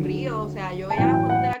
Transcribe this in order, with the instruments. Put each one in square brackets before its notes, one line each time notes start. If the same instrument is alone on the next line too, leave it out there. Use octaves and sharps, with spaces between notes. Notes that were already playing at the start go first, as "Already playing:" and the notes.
Already playing: [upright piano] D#2 D3 F#3
A5
A1 A2 F#3 G5
G5
F#5